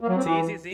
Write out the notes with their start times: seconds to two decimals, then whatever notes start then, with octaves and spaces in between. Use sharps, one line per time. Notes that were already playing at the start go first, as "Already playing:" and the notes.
0.01 A#3
0.09 F#3
0.17 C4
0.25 E3